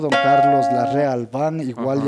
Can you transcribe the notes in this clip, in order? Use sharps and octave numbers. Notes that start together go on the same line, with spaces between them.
C#4 F5